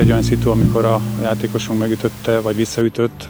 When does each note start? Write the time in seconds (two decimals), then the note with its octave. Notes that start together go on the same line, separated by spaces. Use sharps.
0.02 A#1
0.61 A#2 G#3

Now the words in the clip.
egy olyan szitu, amikor a játékosunk megütötte, vagy visszaütött